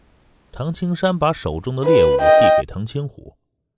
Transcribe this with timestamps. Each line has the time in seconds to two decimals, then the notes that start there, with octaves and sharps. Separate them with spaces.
1.84 B4
2.20 D#5 G5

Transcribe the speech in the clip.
藤青山把手中的猎物递给滕青虎